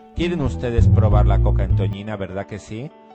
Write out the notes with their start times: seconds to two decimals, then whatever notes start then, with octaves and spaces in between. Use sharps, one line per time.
0.17 F#3
0.45 E2
0.77 A1 F#2
1.11 A#1
1.70 G#2